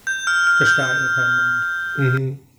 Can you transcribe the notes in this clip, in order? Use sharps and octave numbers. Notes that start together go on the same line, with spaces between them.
G6
F6
F6
G6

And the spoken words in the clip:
gestalten können. Und, mhm.